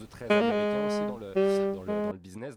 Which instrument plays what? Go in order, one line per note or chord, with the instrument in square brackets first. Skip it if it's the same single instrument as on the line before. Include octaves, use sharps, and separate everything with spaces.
[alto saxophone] G#3
A#3
G#3
G3
G#3